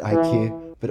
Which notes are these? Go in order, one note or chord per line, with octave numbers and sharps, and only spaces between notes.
E3